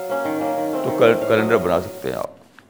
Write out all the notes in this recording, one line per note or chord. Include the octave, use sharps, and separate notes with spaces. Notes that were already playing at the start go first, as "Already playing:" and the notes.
Already playing: F#3 F5
A#3 C#4
D#3
A#3 C#4
D#3
A3 C4
D#3
A3 C4
A2 F5
F#3 A3 D#5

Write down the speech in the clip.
تو کیلنڈر بنا سکتے ہیں آپ۔